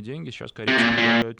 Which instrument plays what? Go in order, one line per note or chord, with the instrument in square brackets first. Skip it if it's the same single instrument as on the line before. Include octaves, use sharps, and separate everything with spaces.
[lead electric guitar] C3
A#2
A#2